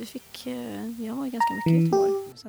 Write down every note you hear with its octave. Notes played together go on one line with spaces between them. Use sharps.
A#5
E3
G4